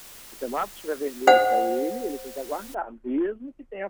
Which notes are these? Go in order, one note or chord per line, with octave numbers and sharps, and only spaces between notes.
C5 F#5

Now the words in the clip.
Se o semáforo estiver vermelho para ele, ele tem que aguardar, mesmo que tenha a